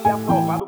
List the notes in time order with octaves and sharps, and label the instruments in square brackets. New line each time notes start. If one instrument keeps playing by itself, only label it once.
[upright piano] A2 G#5
E3 G5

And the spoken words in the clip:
e aprovado